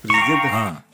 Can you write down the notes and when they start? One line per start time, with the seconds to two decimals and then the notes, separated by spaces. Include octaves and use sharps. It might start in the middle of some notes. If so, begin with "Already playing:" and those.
0.10 C#6
0.14 A#5
0.18 F5
0.22 G5